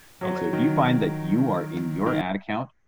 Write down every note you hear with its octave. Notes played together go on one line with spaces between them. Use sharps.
F#3
D#3
D#3